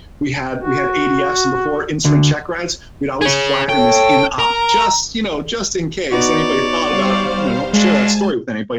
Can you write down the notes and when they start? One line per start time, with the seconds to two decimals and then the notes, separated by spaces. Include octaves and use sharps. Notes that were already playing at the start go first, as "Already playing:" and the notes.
0.58 F#4
2.04 D2 D3
3.21 G#4 C#5
3.69 A4 C#5 G5
4.39 A#4 A#5
6.12 B3 D#4 F#4 C#5 D5
6.88 G3 C5 F5
7.73 F#3 G#3 D4 F4 G#5 A5